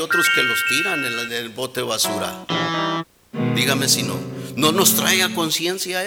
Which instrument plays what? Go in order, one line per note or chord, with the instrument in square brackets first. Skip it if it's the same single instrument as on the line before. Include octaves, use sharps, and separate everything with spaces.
[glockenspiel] F6 G6 A#6 E7
C#7 F7 G7
E7
[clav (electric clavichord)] F#3 E4 E5
[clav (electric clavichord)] A#1 D#2 F5 [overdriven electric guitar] E3
[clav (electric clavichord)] G3 D#4
[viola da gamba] B2 D#3 G#3
F#2 C3
A2 F#3